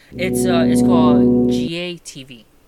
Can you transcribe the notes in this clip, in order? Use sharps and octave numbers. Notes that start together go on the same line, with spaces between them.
C#2 B2 F#3 B3 F#4